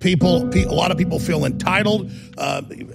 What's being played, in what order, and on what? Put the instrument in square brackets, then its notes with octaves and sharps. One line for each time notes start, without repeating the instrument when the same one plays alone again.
[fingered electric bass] D#1 C#3 B3